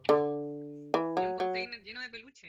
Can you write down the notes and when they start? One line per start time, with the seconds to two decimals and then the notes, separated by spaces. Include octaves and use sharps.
0.09 D3
0.94 E3
1.17 F#3
1.40 F#3